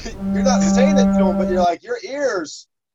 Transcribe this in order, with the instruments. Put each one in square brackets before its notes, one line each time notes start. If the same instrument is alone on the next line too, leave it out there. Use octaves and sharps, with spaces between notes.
[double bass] G3